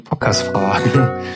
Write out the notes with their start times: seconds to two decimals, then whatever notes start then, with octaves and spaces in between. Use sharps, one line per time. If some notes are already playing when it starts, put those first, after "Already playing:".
0.22 F#2 B2 B4 E5
0.58 F#4
0.95 A#4 C5 F#5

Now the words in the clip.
Podcast-Fragen.